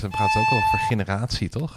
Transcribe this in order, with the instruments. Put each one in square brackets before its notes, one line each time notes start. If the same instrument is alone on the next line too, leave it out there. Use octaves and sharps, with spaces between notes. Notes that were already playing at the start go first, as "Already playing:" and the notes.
[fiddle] A5